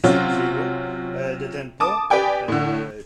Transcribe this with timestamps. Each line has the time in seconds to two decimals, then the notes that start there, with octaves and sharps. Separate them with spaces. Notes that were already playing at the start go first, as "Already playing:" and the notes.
0.04 C3 F#3 C#4 F4 F#4
1.80 A5 D6 D#6
2.10 G4 B4 D5 G5 G#5
2.48 A2 D3